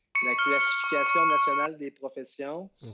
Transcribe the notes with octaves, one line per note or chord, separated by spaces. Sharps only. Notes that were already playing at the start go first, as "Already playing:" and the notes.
C#6 C#7
F6
F6
C#6
C#6
F6